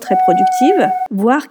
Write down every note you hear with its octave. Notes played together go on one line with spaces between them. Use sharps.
F#5